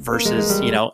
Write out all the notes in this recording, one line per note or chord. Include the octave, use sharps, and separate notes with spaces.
A#3
G#3
G#3
G3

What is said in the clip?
versus you know